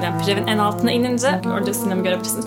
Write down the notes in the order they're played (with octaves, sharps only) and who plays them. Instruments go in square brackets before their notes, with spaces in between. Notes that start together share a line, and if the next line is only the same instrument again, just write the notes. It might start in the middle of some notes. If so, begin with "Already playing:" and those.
Already playing: [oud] A2
[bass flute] E3
F3
F#3
A#3
B3
A#3
A3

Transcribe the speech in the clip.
Yani Prev'in en altına inince orada Sinem'i görebilirsiniz.